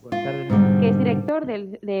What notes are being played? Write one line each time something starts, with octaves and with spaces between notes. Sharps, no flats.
F4
G#2 B2 D3 G3